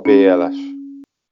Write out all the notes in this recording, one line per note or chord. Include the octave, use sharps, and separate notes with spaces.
C#4